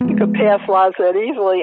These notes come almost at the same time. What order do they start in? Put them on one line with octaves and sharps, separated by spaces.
B3 F3 G#3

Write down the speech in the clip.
you could pass laws that easily.